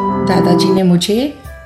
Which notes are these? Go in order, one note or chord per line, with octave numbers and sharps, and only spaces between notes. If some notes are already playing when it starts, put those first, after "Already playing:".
Already playing: G3 B3 B5
C3
E3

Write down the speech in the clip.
दादाजी ने मुझे